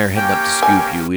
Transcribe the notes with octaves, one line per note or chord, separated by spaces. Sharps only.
A#3 C#4 G4 G5
G#5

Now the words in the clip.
are heading up to scoop you. We